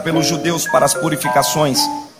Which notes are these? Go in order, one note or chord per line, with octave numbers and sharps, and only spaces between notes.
D4 E4 A4 C#5 F5 G7
A#5 G#6
F#4 C5 F6
D#5 F#5 A5 B5 G6
D4 G#5 A5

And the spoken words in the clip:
pelos judeus para as purificações